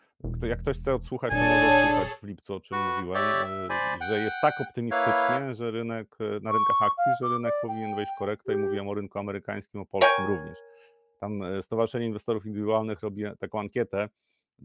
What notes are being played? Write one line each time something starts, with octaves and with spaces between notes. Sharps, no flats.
E1
D#1 D4 G#4 A4 C#5 G#5
F#4 B4 C#6
G4 C#5 D5 E5
E5
C5 D5 G#5 B5
F#5 G5
A#3 E4 B4 C#5 F5
C#6
F5
D6
D5
G5
G4
A#4 C#5 G5 G#5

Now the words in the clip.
kto, jak ktoś chce odsłuchać, to może odsłuchać w lipcu, o czym mówiłem, y, że jest tak optymistycznie, że rynek, y, na rynkach akcji, że rynek powinien wejść w korektę i mówiłem o rynku amerykańskim, o polskim również. Tam y, Stowarzyszenie Inwestorów Indywidualnych robi taką ankietę,